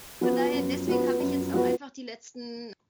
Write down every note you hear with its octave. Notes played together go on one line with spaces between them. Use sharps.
F3 B3 F#4 B4
F#2
F3 B3 F#4 B4
F#2
F3 B3 F#4 B4